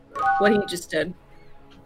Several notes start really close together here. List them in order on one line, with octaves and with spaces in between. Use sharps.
C#6 D#6 G5 F#6